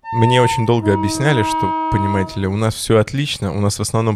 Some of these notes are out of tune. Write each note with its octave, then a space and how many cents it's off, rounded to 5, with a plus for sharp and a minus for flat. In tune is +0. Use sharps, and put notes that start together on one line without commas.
A5 +45
D#4 +40